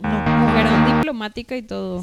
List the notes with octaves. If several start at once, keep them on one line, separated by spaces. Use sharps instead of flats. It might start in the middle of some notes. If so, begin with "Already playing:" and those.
D#2
D#3 A#3
D#2
D#3 A#3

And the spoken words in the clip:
No. Mujerón diplomática y todo.